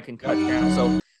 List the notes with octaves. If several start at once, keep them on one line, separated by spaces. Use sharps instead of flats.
F#2 G3 D#4 F#5 C#7
G1 F#2